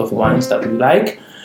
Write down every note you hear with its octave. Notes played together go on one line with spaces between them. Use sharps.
C3 E3 C4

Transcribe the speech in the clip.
of wines that we like